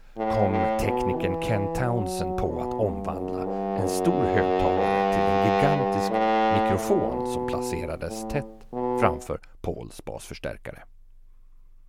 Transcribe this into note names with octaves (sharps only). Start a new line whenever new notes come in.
A2
A2
B2
E3
F#3
B2
G2
F#2
G2
F#2
G2
G2
A2
A2
B2
A2
B2